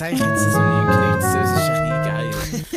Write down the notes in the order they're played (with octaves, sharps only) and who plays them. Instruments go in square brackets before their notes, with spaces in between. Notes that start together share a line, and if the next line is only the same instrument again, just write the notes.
[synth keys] C4
[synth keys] A2 A3 [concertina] C#5
[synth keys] A3
G#2 G#3
[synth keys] E3 [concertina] G#4
[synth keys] E3
[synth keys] F#2 F#3 [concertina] C5
[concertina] F#4
[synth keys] D#3 [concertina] E5
[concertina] C5